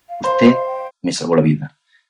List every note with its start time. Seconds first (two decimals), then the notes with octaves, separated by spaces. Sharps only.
0.09 F5
0.24 C5 F5
0.43 D#5
0.52 F5
0.67 G5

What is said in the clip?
Usted me salvó la vida.